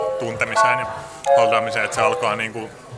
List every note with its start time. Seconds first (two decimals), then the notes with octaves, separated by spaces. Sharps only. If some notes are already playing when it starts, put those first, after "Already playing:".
Already playing: A4 C5 D#5 G#5 C#6
0.55 E5 A5 C#6 F#6
1.26 C#5 F5 G#5
1.96 B4 D#5 G5 C6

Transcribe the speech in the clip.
tuntemiseen ja haldaamiseen, että se alkaa niin kuin